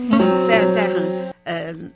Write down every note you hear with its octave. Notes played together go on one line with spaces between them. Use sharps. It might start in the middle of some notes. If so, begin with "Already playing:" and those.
Already playing: B3
C#4
F#3 C4
F#3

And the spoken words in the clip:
嗯，虽然在很呃